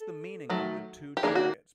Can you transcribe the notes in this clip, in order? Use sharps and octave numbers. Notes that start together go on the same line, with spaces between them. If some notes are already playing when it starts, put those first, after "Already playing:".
Already playing: A4
D#3 F#3 A3
G4
D#3 G3 A#3 D4 G#4
F#4